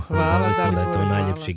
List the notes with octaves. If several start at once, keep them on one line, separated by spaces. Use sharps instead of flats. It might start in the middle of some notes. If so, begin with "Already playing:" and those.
A#4
A4
G#4